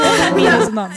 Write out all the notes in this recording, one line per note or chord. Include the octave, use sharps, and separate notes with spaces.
F3 C#4
E3 E4
F3 F#3
A#3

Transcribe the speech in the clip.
otaminas o nome.